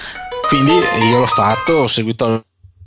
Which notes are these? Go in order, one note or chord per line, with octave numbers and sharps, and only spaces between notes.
F#5
B4
D#5
A4
F4
A#4
B5
D#6
C5
C#6